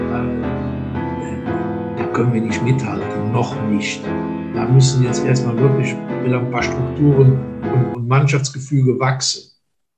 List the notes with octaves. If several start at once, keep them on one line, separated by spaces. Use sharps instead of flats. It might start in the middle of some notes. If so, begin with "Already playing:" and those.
Already playing: E2 B2 G#3 B3
E2 C3 G#3 D4
F2 E3 B3
G#2 E3 B3 F4 B4
G#2 F3 G#3 B3
F2 E3 G#3
G#2 G#3 C4
D3 G#3 C4
F2 E3 G#3 C4
D2 C3 F3
D3 G#3 B3 F4
E3 G#3 B3 E4 G#4
C3 F3 B3 D4
E2 C3 F3 A3 E4
A2 G#3 B3
G#2 E3 B3 F4 G#4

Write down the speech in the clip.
Ja, äh, äh, da können wir nicht mithalten, noch nicht. Da müssen jetzt erstmal wirklich wieder ein paar Strukturen und, und Mannschaftsgefüge wachsen.